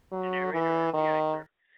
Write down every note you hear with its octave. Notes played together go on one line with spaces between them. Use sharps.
F#3
E3
D#3